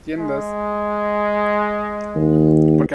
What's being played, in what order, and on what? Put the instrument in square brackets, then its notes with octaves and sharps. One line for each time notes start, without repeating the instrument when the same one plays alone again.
[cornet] G#3
[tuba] D#2